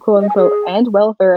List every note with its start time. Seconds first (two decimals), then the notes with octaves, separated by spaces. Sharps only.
0.21 D#5
0.29 G#5
0.37 G#4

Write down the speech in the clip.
quote unquote, end welfare